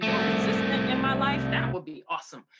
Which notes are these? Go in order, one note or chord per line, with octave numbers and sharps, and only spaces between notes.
C2 A3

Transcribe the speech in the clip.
more resistant in my life, that would be awesome.